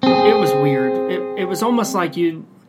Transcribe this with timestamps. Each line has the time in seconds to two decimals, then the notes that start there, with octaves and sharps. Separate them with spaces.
0.03 C4 G#4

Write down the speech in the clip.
it was weird. It it was almost like you